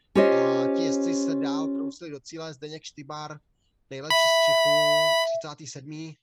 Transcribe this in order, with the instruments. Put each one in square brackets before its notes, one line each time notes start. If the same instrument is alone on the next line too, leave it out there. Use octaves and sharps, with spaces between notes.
[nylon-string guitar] C#4 F4 G4 C5 C#5 D#5
[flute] E5 [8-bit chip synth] B5